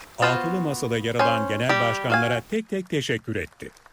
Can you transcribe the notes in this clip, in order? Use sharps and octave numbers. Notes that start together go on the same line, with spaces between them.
B3 F4 F#4 C5
C#4 C5
G3 G4
F#4 F5 G#5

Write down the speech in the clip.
altılı masada yer alan genel başkanlara tek tek teşekkür etti.